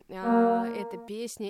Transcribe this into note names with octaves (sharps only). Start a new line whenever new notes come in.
A#3